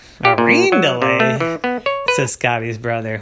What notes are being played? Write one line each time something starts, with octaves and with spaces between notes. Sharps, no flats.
G4
A#2
F#3
C3
A3
E3
B3
C#5
B4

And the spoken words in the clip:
A rain delay? Says Scotty's brother.